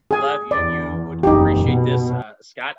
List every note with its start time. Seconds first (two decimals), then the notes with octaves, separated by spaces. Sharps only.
0.11 G#4 G#5
0.51 E2 D5
1.23 F#1 E2 D#4 G4
1.61 B2